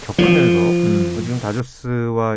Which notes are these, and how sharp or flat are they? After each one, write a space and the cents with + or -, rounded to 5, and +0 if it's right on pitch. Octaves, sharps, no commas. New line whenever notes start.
F3 -15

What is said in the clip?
겪으면서 음. 어, 지금 다저스와